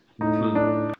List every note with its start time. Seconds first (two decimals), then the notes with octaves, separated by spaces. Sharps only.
0.20 A2 D#4
0.55 D4